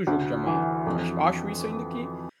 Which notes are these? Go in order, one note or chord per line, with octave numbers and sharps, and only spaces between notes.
D2
E3
F2